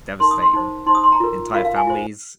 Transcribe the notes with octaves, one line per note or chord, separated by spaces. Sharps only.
D#4 A#4 C6
D#6
C6
D#4 C5
D#4 C5 C6
D#6
C6
A#5
F4 A#4
F4 A#4 F5
F5
G#5
F4 C5